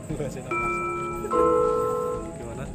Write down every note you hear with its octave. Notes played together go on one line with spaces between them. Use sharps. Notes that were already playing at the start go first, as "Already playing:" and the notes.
F4 E6 D7
E4 A4 B4 C6 E6